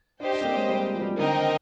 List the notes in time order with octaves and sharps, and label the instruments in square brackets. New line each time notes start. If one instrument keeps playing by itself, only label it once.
[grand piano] D4 [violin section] G4 C5 D#5 G5
[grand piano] D4
C4
A#3
G#3
G3
F3
G3
F3
[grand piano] D3 [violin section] C4 D#4 A#4 D#5 G5
[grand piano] D#3